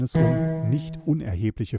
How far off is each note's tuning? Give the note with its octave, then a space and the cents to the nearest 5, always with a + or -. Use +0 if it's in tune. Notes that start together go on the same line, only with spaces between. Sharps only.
E3 -45